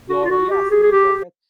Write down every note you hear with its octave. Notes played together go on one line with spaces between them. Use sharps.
F#4
F4
F#4
G4
G#4
G#4
G4